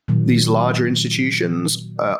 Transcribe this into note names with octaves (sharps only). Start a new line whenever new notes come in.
A#2 D#3 F#3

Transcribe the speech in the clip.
these larger institutions? Uh,